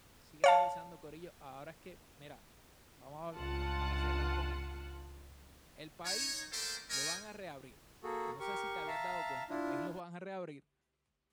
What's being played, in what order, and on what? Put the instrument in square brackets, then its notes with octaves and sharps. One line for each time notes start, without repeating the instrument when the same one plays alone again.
[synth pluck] C#5 F5 A5
[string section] C#2 G2 F4 F#5 A5
[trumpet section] D#4 C#5
A3 A#3 G4 A4 C5
A#4 C5 C#5 D#5 G#5
[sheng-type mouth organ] A#3 F#4 G#4 A4
G4 A#4 C#6
E5 F5 A5 A#5
D4 E4 F4